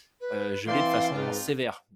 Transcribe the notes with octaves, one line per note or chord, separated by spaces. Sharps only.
B4
E3 A#3 C4 D5 F5 C6
G#2 F3 D#4 F4 B4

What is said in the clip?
euh, je l'ai de façon sévère.